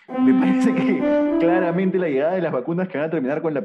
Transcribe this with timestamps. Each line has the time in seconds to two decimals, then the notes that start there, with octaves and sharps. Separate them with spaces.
0.11 C4
1.00 D4
1.30 E4